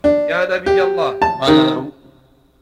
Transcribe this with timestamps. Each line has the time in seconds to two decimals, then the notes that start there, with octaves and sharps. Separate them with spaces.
0.04 D4
0.66 G4
1.22 A5
1.47 D#3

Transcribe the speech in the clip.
يا نبي الله. قال له.